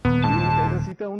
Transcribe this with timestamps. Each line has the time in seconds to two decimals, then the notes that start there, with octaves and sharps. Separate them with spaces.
0.05 D#1 B3
0.24 G#2 A5